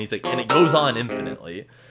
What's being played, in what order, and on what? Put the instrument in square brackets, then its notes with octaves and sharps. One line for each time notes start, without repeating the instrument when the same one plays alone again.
[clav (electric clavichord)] E2 F3 C#5
[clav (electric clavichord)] D2 G3 A#4 [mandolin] E6 F6
[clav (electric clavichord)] D#2
G#2 C3